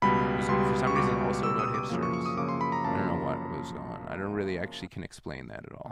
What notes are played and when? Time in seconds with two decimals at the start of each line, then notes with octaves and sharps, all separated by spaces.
0.02 C#2 B2 G3 B5
0.48 C#2 B2 G3 C6
0.87 C#6
0.96 C#2 B2 G3 D6
1.43 C#2 B2 G3 E6
1.59 D#6
1.74 D6
1.90 F#2 C#3 F3 A#3
2.03 C#6
2.13 C#6
2.26 D#6
2.37 F#2 C#3 F3 A#3 D6
2.49 C6
2.61 B5
2.72 A#5
2.85 F#2 C#3 F3 A#3 A5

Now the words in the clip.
was for some reason also about hipsters, I don't know what was on. I don't really actually can explain that at all.